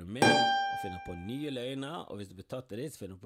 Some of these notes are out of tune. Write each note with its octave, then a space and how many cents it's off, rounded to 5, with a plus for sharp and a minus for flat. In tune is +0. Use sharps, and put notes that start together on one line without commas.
G5 +15